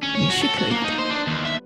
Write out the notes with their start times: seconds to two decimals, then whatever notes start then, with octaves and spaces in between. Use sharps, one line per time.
0.03 C#4
0.15 C#5
0.30 F#4
0.43 A4
0.58 F#4
0.71 A#3
0.84 D#4
0.98 C5
1.10 D4
1.27 D#2
1.45 E5